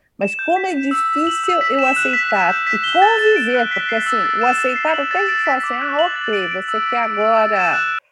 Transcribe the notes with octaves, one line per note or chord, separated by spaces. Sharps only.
E7
G6
B6
E7
E6
B6
F#7
E6
B6
E7
F#6
B6
E7
G6
B6
G7
A6
E7
D7
F#6
B6
C7
E6
A6
E7
A6
C7
F#7
A6
D7
B6
D6
F#6
F#7
A6
D7
D7
E6
B6
D7
E6
A6
E7
F#6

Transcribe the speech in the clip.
Mas como é difícil eu aceitar e conviver, porque assim, o aceitar, até a gente fala assim: ah, ok, você quer agora